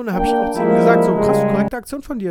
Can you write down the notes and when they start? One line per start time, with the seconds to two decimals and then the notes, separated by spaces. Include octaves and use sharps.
0.13 A#3 D4 G5
0.55 F3 G3 G#3 A#3 E4
1.14 C#3 G3 G#3